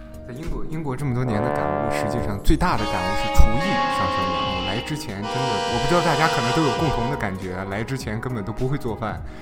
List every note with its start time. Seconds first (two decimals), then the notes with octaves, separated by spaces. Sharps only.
1.23 D2
2.78 D#4 C#5 G#5 D#6
3.60 C4 C#4 G#4 A#6
4.37 F#7
5.23 A#3 G4 B4